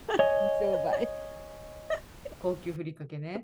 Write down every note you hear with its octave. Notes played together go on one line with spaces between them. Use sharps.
C#5 D#5 G#5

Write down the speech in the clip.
金商売。高級ふりかけね。